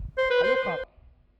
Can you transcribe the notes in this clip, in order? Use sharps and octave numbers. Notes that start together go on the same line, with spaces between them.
C5
B4
C5
C5